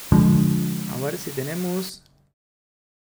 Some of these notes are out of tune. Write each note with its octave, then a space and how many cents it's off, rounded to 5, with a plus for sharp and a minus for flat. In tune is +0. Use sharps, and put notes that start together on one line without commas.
D3 -25 F3 +0 G#3 +0